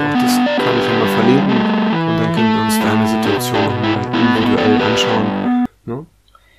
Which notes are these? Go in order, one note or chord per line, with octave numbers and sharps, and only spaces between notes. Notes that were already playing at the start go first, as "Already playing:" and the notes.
Already playing: D3
B3
D5
D3 G4 B4
G3
A3
E3
A3
A2
B2 D4 G4
D4 G4
B2
E4
B3 E4
E4 A4
B3 A4 D5
G4 B4
G2